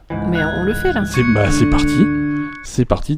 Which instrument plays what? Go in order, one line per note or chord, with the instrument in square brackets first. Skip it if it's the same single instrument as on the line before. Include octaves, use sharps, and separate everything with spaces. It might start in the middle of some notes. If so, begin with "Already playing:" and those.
[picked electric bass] C#2 G#2 E3
[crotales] F#6 G#6
C#6 G#6 C#7
[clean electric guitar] D3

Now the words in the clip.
Mais on le fait là. c'est bah c'est parti, c'est parti.